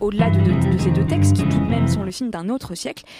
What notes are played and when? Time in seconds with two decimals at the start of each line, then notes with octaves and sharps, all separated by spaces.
0.19 G2 E3
0.39 G3
0.49 F2 C3 E3 G#3
0.64 G3
0.79 F2 C3 D#3 G#3
1.08 G2 D3
1.38 F2 C#3 E3 G#3
1.68 F2 C3 E3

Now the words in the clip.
Au-delà de, ces deux textes, qui tout de même sont le signe d'un autre siècle,